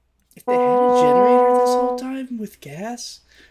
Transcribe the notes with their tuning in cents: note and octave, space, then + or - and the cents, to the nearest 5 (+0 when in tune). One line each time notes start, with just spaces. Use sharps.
B3 +5